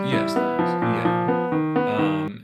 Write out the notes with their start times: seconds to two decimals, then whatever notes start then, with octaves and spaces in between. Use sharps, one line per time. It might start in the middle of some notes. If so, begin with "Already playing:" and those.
Already playing: G3
0.12 E4
0.36 B3
0.59 F3
0.82 A#2
1.05 F3
1.28 B3
1.52 D#3
1.76 B3
1.98 D#3